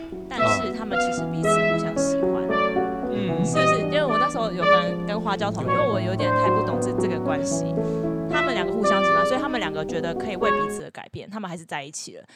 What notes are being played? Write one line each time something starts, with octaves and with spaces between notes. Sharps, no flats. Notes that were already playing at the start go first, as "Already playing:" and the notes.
Already playing: E4
F#3
B3 E5
F#3
B3 F5
E3
G#3 E5
E4
C#4
F#3
A3 D5
F#4
B3
E3
G3 D#5
D4
B3 D5
F3
G#3 D5
F3
A3
A2
F#3 C#5
A2
D4 C5
F#3
B3
F#3
C#4
E3
A3
E4
F4 E5
G3
C4 D5
G#4
D#4
G3
B3
F#4
G#3 C#5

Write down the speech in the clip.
但哦是他们其实彼此互相喜欢，嗯是不是？因为我那时候有跟跟花椒讨论，因为我有点太不懂这这个关系。他们两个互相喜欢，所以他们两个觉得可以为彼此而改变，他们还是在一起了。